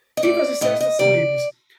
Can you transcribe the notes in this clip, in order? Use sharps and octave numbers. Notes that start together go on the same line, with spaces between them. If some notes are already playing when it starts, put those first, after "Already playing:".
D#5
A2 A3 D5
A2 A3 D#5
D#5
C3 D#3 G3 D5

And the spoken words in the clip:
Quintas e sextas são livres.